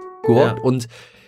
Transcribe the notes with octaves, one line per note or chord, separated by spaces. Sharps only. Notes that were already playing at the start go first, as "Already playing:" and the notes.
Already playing: F#4
A4